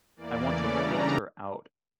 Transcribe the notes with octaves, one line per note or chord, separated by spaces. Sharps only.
E2 E3 A#3 D5
C#3 E3 A3 C#4 D5
C#3 G3 D4 A#5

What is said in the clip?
I want to filter out